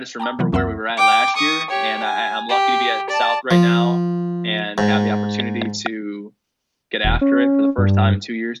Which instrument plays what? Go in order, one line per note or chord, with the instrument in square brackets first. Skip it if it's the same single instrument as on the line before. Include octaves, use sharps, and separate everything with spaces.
[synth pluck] G5 A5 A#5 D6
C3 E3 F#3 B3
C#2 F#2 C4 E5 F#5 E6
[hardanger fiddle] G5 D6
C#6 D#6
G4 C#5
G#5
G4
D5 A5
[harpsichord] F3
G#2
[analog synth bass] E1
C#4
G2